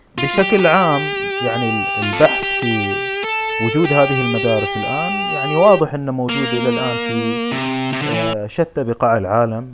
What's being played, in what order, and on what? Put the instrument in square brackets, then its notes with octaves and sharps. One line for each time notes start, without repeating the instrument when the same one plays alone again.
[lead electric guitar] F4
G4
G4
F4
A4
G4
G4
G4
A4
G4
A#3
C3
C3
D3
E3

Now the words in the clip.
بشكل عام يعني ال- البحث في وجود هذه المدارس الآن يعني واضح أنه موجود إلى الآن في آه، شتى بقاع العالم.